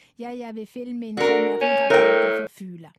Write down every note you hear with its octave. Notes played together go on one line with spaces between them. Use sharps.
D3 F#4 A#4
C#4
A2 A#4 G5